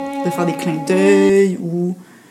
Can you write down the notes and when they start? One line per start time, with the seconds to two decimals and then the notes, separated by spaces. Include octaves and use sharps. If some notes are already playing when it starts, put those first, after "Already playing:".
Already playing: C#4
0.89 D4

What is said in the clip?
de faire des clins d'œil ou,